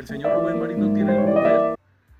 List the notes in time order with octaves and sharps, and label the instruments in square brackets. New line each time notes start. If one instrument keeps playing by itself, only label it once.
[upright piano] A3
D5 E5
E3
A#3
G#2
G3
C5
C#5
E3 D5
D#5
A#3 D5 E5